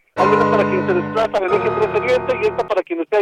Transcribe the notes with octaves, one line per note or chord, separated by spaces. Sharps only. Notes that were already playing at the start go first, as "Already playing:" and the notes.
G1 D3 G#3 B4 C6
D#1 F#3 A#3 D#6